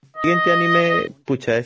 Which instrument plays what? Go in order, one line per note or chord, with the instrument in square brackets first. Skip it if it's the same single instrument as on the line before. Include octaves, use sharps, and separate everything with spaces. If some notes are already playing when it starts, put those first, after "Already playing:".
[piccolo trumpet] D#5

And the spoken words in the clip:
Siguiente anime, pucha, es.